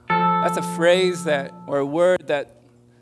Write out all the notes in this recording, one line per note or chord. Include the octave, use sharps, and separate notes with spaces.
F3 A4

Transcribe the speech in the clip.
that's a phrase that, or a word that